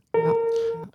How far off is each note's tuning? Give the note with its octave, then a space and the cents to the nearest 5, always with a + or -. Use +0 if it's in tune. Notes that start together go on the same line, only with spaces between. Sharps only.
A#4 -25